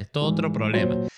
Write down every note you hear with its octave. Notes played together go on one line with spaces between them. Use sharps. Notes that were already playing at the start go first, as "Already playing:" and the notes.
G#2 E3 G3
A#2 F#3 C5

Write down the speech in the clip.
Es todo otro problema.